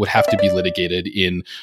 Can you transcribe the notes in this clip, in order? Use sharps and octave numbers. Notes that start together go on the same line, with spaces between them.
D5
E5
D5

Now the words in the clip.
would have to be litigated in